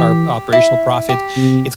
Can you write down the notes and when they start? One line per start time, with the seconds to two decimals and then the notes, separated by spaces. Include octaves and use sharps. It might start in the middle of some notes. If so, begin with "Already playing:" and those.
Already playing: E3 G4
0.53 E4
1.09 G4
1.37 C3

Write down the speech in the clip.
our operational profit, it